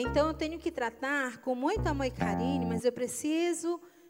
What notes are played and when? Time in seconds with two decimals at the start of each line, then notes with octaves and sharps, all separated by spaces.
0.04 C#2 A#4 F6
1.20 G6
1.76 B1 B2
2.21 F2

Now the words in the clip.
Então, eu tenho que tratar com muito amor e carinho, mas eu preciso